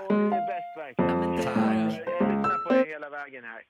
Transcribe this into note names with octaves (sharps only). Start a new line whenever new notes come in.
G#3
F5
F2
A2
C5
C#2
E6
C4